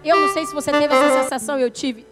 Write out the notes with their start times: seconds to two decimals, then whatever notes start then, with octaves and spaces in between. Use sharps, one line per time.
0.13 G4
0.73 D4
0.92 C4
1.01 D4
1.10 C4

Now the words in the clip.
Eu não sei se você teve essa sensação, eu tive.